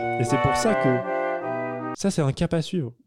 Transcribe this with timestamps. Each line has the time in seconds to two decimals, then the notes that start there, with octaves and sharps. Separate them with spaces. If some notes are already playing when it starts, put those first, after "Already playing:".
Already playing: A#2 F#5
0.21 C3
0.27 B2 F#4 A4 D5 F#5
0.65 C3 D4 G4 C5 E5
0.77 E3
0.91 F#3
1.02 F3 D4 G4 C5 E5
1.40 B2 D#4 G4 B4 E5
1.78 D#4 G4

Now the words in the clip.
Et c'est pour ça que ça, c'est un cap à suivre.